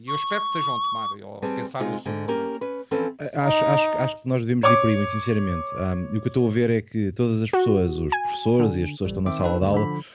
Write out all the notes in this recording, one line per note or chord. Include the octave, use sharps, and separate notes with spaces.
C#6
G3 C4 G#4 B4 A5
C3 G#3 D#4 F4 G#4
G#2 D3
A#3 C#4 G4 A#4
C#4 B4
E3 F3 C4 C#4 A4 B4
D#4
C#5 D6
F#4
G#5
D3
A1 G3
D#3 C4 C5 E5 D6
C4 D4 D#4 A4 B4
D#2 D3 D#3 A3
D3 F3 B5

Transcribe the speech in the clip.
E eu espero que estejam a tomar, ou pensar no assunto pelo menos. Acho, acho, acho que nós devemos ir por aí, muito sinceramente. Um, e o que eu estou a ver é que todas as pessoas, os professores e as pessoas que estão na sala de aula,